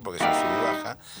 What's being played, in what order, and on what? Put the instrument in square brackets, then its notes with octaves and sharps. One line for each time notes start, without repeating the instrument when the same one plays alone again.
[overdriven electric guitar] G3 E5 [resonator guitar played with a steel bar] A#3 G5 [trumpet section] D#4 [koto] F#4 D5 F5